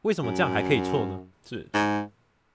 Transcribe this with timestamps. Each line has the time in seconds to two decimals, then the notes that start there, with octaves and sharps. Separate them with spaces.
0.22 F#2
1.74 G#2